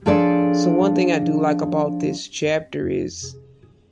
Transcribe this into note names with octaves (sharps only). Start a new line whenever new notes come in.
F3 D4 G#4 A4 C#5 D5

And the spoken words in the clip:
So, one thing I do like about this chapter is